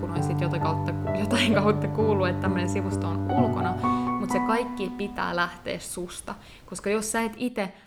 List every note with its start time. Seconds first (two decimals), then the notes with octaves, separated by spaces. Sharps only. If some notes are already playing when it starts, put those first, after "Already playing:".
Already playing: G2
0.16 D3 G5
0.61 G2 A5
1.07 G2 E5
1.31 C#5
1.53 D3 D5
2.00 G2
2.45 G2
2.91 G2
3.29 F#5
3.37 B2 E5
3.61 F#5
3.83 B3 C#6
4.07 C#6
4.30 B3 B5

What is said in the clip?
kun olisi jotain kautta, jotain kautta kuullut, että tämmöinen sivusto on ulkona, mutta se kaikki pitää lähteä susta. Koska jos sä et itse